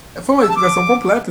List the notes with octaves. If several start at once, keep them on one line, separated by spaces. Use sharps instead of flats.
E6
A5
D6